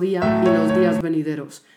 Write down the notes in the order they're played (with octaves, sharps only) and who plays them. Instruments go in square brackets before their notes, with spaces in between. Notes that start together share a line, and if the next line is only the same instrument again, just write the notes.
[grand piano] A2 F#3 A3 E5
C#5
C#5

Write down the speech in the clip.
día y los días venideros.